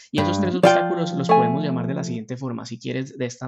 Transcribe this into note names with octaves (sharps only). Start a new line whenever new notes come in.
G2
F3 F4 D5 G5
A3 G#5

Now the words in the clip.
Y esos tres obstáculos los podemos llamar de la siguiente forma, si quieres, de esta